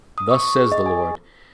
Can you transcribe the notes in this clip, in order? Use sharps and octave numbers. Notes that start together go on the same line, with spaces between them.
D#6
C#6
G#4
D#5
G#5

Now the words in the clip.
Thus says the Lord